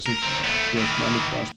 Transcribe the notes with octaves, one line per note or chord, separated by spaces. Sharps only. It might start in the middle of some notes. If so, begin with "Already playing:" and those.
A#4
D#2 C4
A3 B3
D#3 E3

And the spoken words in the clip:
sitten tietysti mä nyt taas